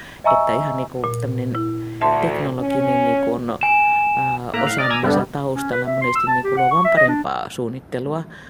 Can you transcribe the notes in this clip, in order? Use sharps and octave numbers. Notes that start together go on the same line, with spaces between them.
D#5 E5 G#5 A#5 C#6 E6
A#2
E4
D2 E5 A5 C6
C#4
G#5 E7
A2 A#3 E5 A#5 F#6 D7
A2 F5 F#6 B6
D5 D#5 D6 F6 A6
G#5 A#5 D6 E6 G#6 A#6
G2 D3 G3 B3
C#4
B4
E5
C6
E6
A5
G4
F#5
C#6
E5
D#5
D4